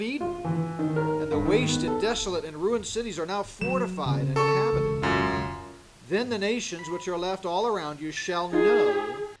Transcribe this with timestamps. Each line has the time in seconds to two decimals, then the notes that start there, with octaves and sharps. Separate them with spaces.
0.20 F4
0.45 E3
0.79 D#3
0.96 A#4
1.31 G2
1.45 D#3
1.69 B3
1.88 A4
3.61 F#3 E7
4.06 C#3 C4
4.36 A4 A5 C#6
4.73 E1 C#2
5.02 F#2 F4
6.79 B5
8.17 A6
8.53 D#4 F4 G#4